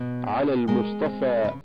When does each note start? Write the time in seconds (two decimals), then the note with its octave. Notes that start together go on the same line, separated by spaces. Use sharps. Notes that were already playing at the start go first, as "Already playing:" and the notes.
Already playing: B2
0.29 B2
0.68 G#3 A#4
1.06 C4
1.44 C#3 B4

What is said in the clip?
على المصطفى